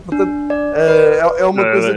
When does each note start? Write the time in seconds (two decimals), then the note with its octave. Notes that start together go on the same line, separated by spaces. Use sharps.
0.12 D4
0.50 D5
0.88 B4